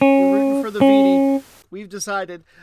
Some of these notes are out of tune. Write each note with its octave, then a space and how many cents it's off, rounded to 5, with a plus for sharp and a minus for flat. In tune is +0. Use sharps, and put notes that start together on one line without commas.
C#4 -20
C#4 -25